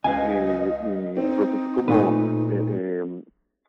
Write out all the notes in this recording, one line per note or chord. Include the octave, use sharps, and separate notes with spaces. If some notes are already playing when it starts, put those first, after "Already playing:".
C#2 B4 D#5 F5 G#5
C4 D#4
A#2 A3 B4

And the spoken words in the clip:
eh, mi proceso como eh, eh,